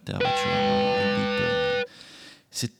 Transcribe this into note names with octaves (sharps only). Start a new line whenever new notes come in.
B4 G5